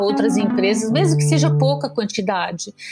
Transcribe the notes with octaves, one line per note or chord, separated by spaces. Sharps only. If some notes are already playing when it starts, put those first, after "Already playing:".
C#4
B3
A3
B3
A3
D3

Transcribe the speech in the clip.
outras empresas, mesmo que seja pouca quantidade.